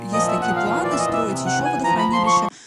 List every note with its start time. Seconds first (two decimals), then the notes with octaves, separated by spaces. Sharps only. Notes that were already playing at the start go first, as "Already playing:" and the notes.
Already playing: A#2
0.13 F3 D#5
0.28 E5
0.41 A#2 F#5
0.56 F5
0.70 E3 F5
0.84 D5
0.92 E5
0.98 E3 D#5
1.13 E5
1.27 C3
1.46 F#5
1.56 E3
1.65 G#5
1.84 F3 A#5
1.98 B5
2.13 F3 C6
2.27 C#6